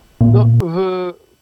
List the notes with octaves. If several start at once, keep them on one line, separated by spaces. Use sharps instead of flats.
A#2